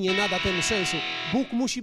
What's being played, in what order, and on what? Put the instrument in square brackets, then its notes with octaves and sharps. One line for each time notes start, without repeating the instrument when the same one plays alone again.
[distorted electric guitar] E4 F#4